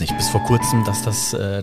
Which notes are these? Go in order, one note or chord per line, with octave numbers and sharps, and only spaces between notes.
B2 A3 D4 G#5
A5
G#5
A5
B2 A3 D4 B5
A5
B5
A5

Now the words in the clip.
nicht bis vor kurzem, dass das, äh,